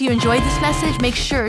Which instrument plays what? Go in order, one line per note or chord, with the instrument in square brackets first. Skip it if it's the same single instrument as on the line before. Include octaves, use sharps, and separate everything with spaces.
[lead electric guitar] C2 E4 [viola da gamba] D3 [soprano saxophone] C6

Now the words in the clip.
you enjoyed this message, make sure